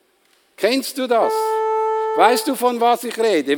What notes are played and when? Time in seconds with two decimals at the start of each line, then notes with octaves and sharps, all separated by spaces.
1.21 A4